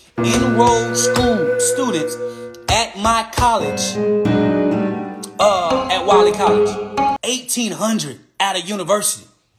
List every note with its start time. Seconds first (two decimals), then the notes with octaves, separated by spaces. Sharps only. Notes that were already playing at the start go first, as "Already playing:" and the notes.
0.18 A#2 B4
3.59 G2 B3 C5
3.95 G#3
4.25 F#3 G#3 D4 D#4 B4
4.71 G3 A3
5.41 F5
5.71 C4
6.11 G#3
6.47 G#2
6.98 C#4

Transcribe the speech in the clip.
enrolled school students at my college, uh, at Wiley College. 1800 at a university,